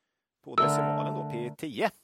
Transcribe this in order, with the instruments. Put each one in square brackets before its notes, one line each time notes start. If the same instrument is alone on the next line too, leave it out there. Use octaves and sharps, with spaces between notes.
[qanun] D3 A3 A#4 [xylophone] E6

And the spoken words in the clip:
på decimalen då, P10.